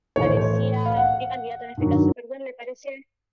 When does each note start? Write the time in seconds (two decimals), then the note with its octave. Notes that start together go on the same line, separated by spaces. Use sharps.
0.16 A2 E3 A3 C#5
0.26 C5
0.37 C#5
0.86 F5
0.96 F#5
1.77 G2 D#3 F#3